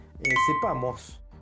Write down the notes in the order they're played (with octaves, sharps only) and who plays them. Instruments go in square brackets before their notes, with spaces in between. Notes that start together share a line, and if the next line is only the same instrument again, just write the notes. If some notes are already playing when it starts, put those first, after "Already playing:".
[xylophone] C#7
B6
C6